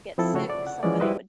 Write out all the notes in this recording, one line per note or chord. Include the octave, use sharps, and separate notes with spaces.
F3 C4 E4 A4
C#3 A3 F#4 C#5
D5
F#5
E3 F3 G#3 C#4 E4 D5
G3 E4 F#4 B4 C5 D#5